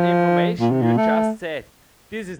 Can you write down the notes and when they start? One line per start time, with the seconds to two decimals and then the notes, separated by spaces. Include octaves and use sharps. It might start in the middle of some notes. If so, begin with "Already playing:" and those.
Already playing: F3
0.60 A#2
0.71 C3
0.83 A#2
0.97 A3